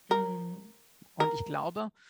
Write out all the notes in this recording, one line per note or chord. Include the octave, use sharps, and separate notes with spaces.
A#4
A#4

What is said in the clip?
Mhm. Und ich glaube,